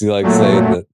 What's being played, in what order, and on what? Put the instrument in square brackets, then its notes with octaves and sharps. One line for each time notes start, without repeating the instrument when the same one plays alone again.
[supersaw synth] A#2 F#3 A3